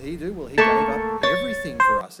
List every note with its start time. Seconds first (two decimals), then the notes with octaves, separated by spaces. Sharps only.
0.58 A3 A#3 A4 A5 C#6
1.23 C#5 A6
1.80 C5